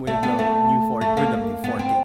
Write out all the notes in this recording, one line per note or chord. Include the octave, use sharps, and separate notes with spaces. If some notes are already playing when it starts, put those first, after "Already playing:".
A3
B3
A3
A3
A#3
B3
C4